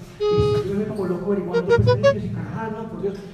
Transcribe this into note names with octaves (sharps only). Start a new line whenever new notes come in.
G#4
A#4
A#4
B4
C#5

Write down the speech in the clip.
Listo, yo me como loco averiguando pesanillos y carajas, no, por Dios,